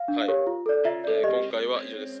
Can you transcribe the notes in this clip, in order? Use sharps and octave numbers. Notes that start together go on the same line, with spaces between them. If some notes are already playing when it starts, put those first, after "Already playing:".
Already playing: F5
D4
G4 A#4 C#5
F4
A4 D5
F4 E5
A4 D5
G4 D#5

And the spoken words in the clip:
はい、えー、今回は以上です。